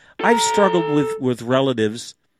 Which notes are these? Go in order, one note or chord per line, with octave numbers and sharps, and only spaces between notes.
A4 A#5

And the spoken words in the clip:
I've struggled with, with relatives